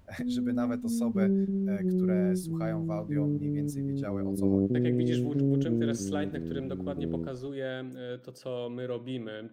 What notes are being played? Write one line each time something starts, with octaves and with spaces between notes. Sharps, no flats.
B3
A#3
G3
G3
F#3
E3
D3
D3
C#3
G2
G2
B2
C#3
A#2
G2
E2
F#2
E2